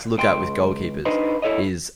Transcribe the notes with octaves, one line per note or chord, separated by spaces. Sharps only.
C#2 G5 C6
D4 D#4 B4 C5 D#5 B5
E4 A4 C#5 D#5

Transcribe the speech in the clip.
to look at with goalkeepers is